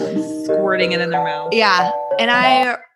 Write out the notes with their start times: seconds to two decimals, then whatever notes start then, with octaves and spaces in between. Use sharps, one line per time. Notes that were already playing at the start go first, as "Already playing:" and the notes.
Already playing: D#4 G4 A#4 D#5
0.16 D#4
0.49 G4 A#4 D#5
0.81 B4
1.13 D5 F#5 A5
1.46 B4
1.78 D5 F#5 A5
2.11 C#5
2.43 E5 G5 C6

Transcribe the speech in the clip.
squirting it in their mouth Yeah. And I